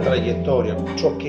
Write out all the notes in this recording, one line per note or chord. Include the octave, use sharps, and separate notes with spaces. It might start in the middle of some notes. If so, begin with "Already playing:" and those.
Already playing: F2 E3 G3
G3 C#4 G4 C#5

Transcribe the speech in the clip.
traiettoria, ciò che